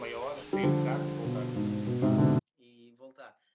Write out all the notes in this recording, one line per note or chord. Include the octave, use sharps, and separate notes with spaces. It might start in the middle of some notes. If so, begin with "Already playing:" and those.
Already playing: G#3
G3
D3 F3
B2
G#2
B2
G#2 C3
B2 D3